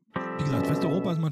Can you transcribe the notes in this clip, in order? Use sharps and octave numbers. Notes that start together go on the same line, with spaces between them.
F3 G3 C4 A4 E5
B2 C#4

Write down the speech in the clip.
wie gesagt, Westeuropa ist man